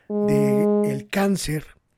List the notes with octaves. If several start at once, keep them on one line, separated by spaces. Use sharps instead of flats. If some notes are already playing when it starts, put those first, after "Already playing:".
G#3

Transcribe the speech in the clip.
del el cáncer